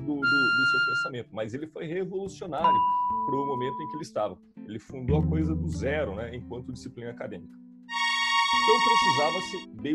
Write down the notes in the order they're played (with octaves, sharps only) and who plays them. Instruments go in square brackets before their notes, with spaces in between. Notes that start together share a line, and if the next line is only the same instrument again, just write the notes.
[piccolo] F6
[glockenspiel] B5
[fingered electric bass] E2 D#3 F3
[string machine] A#5 C#6